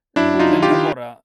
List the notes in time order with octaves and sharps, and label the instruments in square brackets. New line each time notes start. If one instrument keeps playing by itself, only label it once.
[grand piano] F#2 [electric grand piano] D4 E4
[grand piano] F#3
[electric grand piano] D#4 F4
[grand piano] D#3
[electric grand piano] F4 G4
[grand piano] D#3